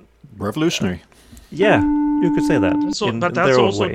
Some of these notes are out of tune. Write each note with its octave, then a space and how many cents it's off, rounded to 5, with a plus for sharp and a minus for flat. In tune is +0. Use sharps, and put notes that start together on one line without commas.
D4 +10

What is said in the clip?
Revolutionary. yeah you could say that That's in- but that's also way.